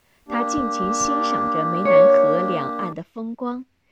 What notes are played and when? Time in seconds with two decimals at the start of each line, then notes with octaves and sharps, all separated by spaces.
0.29 A#3 D4 G4
1.85 C#5